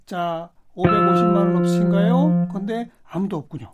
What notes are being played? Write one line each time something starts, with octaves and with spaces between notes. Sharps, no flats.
F3 F4 E6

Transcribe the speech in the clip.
자, 550만 원 없으신가요? 음. 근데 아무도 없군요.